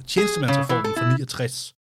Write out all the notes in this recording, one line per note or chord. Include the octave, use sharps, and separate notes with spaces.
G#4
C#3
E3
A4
E4